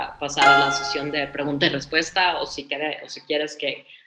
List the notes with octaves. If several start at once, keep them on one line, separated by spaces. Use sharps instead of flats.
G#4 F5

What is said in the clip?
pasar a la sesión de pregunta y respuesta o si, quiere, o si quieres que